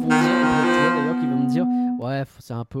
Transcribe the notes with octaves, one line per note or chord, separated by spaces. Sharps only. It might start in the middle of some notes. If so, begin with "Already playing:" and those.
Already playing: B3
D#3
F3
D#3
F3